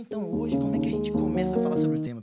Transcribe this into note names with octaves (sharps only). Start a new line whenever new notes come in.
G#3
D#2
C#3
D#2
G#3
D#2
F#3
A#3
D#3